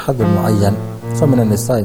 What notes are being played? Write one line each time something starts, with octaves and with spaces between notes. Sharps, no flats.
F3
A2
A#2